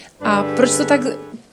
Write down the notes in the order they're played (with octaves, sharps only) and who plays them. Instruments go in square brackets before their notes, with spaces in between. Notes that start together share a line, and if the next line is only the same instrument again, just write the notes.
[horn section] G2 D3 D4 G#4 A4 B4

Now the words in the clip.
A proč to tak